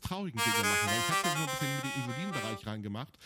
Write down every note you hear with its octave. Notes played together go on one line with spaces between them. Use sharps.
A#3 A#4
A#4
G#3 G#4
F3 F4
G3 G4
F3 F4
C#4
C4
C4
C#4
C4
G3 G4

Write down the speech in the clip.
traurigen Dinge machen, weil ich hatte es ja schon ein bisschen mit dem Insulinbereich reingemacht.